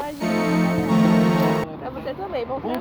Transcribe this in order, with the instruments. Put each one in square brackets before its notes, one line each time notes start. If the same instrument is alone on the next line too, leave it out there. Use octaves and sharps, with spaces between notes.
[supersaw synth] F3 A3 D#4 C#7
D#3 F3 A3 A#5 C#6